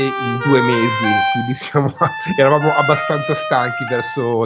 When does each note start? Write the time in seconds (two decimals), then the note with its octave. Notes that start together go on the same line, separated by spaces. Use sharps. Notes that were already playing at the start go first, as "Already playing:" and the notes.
Already playing: G4
0.41 A#4
0.73 C5
1.04 G5
1.99 A5
2.62 F5
2.93 D#5
3.57 F5
3.88 A5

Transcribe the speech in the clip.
in due mesi, quindi siamo, eravamo abbastanza stanchi verso